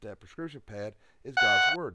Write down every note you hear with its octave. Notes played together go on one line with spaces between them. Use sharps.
F#5